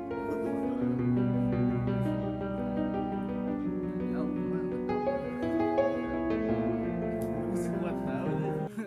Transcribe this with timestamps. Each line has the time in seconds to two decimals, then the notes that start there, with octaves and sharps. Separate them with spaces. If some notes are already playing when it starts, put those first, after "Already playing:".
Already playing: A3 C#4 F4
0.11 A#4
0.28 A3
0.46 C#4
0.63 B3
0.81 B2
0.99 B2
1.17 G3
1.34 B3
1.52 B2
1.70 B2
1.87 G3
2.05 D#4
2.23 G4
2.41 G3
2.58 B3
2.77 D#4
2.94 G4
3.12 G3
3.29 B3
3.47 D4
3.65 F#3
3.83 F#3
4.00 B3
4.18 D4
4.36 F#3
4.53 F#3
4.72 B3
4.89 G#4
5.07 C#5
5.24 B3
5.43 E4
5.60 G#4
5.78 C#5
5.95 B3
6.13 E4
6.30 A3
6.49 A#2
6.66 A#2
6.83 F3
7.02 A3
7.19 A#2
7.37 A#2
7.54 F3
7.73 G3
7.90 C3
8.07 C3
8.26 D#3
8.43 G3